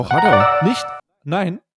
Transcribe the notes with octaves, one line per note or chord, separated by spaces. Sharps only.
F#5
A#5
F#5
D5
E6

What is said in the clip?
Doch, hat er. Nicht, nein.